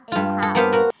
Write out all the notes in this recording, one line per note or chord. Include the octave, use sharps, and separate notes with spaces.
G2 F4
A4
A#3 B3 C5 F5
F#4 A#4